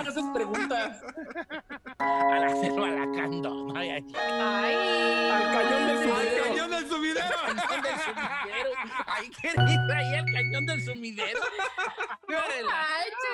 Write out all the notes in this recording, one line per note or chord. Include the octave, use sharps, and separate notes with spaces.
C#4
C#3 B5
A#3 D#5 G#5
B2 F#5 F#6
C#7